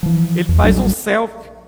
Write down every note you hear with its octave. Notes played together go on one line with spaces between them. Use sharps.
E3 F3
E2
A1 F#3 G3 D4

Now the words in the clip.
Ele faz um selfie